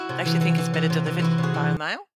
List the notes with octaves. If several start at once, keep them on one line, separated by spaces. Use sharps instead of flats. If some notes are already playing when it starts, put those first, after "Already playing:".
Already playing: E4 F#4
C3
E3
E3
E3
E3
C3
E3
E3 E4 F#4
C3
F#4 G#4
E3